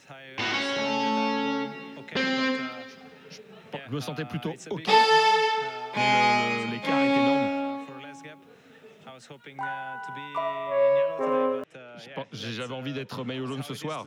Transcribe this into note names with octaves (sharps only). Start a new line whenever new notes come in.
A2 B3 F#4
C#4 C#5
A3
C4
A4
G#3 D#5
C#4
G5 B5 F#6
E5 B5 D6
C#5
C4 G#4 D5